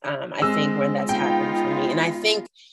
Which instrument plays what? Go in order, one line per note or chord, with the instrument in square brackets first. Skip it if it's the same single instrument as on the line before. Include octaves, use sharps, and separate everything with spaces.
[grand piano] G#3 [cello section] C4 [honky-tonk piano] E6
[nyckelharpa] B3 D#4 [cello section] F4 [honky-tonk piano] G5